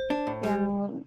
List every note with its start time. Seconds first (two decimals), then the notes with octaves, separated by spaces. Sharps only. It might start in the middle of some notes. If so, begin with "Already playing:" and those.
Already playing: C5
0.10 D4
0.27 A2
0.43 G3